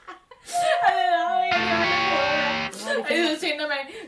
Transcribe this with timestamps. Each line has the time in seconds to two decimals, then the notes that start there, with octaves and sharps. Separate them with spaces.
0.53 F5
1.52 A3 F4
1.82 G4 C#5
2.09 D5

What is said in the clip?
Vad är det jag håller på med? Ja, det det är synd om mig.